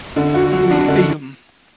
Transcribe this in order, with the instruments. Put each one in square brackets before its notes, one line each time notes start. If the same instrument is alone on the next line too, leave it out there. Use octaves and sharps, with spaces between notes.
[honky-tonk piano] D3
F#4
F#3
D4
D3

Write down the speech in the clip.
og i eion